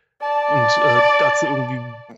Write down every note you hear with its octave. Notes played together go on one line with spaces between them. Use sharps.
D5 A5